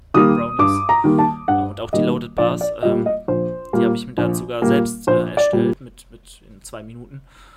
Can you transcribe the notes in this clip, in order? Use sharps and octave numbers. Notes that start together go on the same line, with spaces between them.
D#3 G3 A#3 D#6
G2 D6
A#5
D#3 G3 A#3
A5
G2 F#5
D#3 G3 A#3 D#5
A#1 D5
D5
A#2 G3 A#3 D#5
D#5
A#1 C5
A#2 G3 A#3
A#1
A#2 G3 A#3
A#1 C5
D5
A#2 G3 A#3